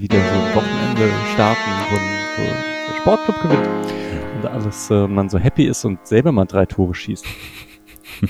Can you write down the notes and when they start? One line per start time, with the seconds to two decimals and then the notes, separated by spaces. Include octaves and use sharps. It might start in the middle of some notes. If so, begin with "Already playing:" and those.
0.11 A#2 F#3 A3 A#3
0.53 G#3
0.96 G#3
1.39 A3
1.80 D#4
3.50 G#2 F3 G#3 C4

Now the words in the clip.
wieder so ein Wochenende starten, wo, wo der Sportclub gewinnt ja. und alles äh, man so happy ist und selber mal drei Tore schießt.